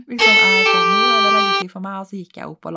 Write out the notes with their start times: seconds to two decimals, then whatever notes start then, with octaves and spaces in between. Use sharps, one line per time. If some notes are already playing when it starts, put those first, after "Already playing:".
0.19 A4
0.66 G4